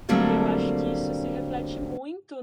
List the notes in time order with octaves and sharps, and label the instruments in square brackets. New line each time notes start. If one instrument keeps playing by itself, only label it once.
[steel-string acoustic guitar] D3 F#3 G3 A3 A#3 C4